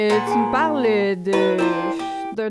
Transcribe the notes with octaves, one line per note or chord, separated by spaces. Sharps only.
A#2 B3 F#5
G#4 G#5
E4 B4 D#5 C#6
C4 D4 E4 F4 A#4
G4 D6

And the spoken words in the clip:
euh, tu nous parles de d'un